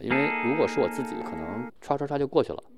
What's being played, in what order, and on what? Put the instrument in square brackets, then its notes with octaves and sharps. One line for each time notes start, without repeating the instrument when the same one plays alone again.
[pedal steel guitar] A#3 D#4 G#4 A4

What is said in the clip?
因为如果是我自己，可能唰唰唰就过去了。